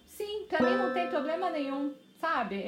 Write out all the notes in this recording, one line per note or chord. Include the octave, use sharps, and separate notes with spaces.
B3 C5 E6 A6